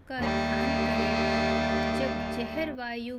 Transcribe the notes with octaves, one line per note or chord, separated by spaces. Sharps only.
D#2 G3 A3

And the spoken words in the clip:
का ध्यान करे। जब जहर वायु